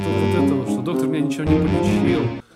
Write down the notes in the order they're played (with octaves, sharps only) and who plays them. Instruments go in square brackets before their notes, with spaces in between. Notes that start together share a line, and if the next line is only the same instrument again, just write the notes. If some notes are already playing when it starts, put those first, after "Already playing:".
Already playing: [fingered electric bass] G2
[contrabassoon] A#2
C#3
G#2
C3
C#3
[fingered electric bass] F2 [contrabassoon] D#3
[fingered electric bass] G2
[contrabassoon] F3
[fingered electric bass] G#2
[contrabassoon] C#3
[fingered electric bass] A#2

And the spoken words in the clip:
чтобы да. вот этого, что доктор меня ничем не полечил,